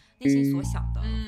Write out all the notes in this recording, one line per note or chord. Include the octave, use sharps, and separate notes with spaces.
C#3
A#1